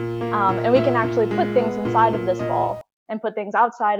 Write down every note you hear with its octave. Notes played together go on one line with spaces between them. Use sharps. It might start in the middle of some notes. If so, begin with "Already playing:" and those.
Already playing: A#2
A#3
A#2
A#2 E5
A#2
G#3
B3
A#2
A#2
A#2 D#5